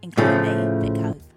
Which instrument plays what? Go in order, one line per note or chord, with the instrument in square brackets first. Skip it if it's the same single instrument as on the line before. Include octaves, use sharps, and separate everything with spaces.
[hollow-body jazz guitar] A2 C#3 F3 A3